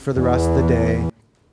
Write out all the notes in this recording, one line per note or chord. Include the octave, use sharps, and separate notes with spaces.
E2 E3